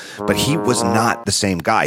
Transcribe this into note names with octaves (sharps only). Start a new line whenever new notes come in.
G#2
G#2
A#2